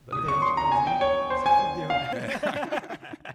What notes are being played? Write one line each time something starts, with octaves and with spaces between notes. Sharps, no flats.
D#6
C#6
C6
A#5
G#5
G5
C#5
C5
G#5
F5